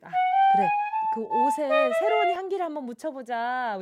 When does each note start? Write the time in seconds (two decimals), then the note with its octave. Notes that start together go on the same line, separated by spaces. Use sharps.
0.13 F#5
0.32 G5
0.62 G#5
0.91 A5
1.30 A5
1.69 D#5
1.89 E5
2.03 E5
2.09 F5